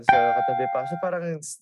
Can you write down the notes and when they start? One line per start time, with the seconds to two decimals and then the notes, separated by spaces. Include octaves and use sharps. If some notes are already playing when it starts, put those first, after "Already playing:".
0.09 F5 G5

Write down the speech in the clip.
So, katabi pa. So, parang